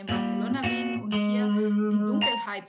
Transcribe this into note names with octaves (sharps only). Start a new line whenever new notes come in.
A#2 G3
A#2 F#4
G#3
A#5